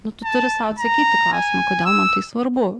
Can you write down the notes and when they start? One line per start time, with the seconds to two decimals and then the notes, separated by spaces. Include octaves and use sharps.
0.24 A5
0.79 A#5
1.32 G#5
1.86 E6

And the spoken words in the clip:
Nu, tu turi savo atsakyti klausimą, kodėl man tai svarbu.